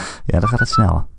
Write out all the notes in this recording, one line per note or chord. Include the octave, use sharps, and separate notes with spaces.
D6
F#6
E6